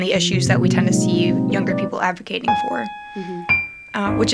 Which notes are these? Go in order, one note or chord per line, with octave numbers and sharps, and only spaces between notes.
F3
C3
A#2
F#3
G#3
D#4
D#4
C4
B4
D5
G#5
D7
G#1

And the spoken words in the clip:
the issues that we tend to see younger people advocating for. Mhm. Uh, which